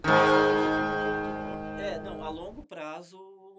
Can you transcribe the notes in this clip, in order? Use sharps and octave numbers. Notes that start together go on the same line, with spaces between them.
G#2 D#3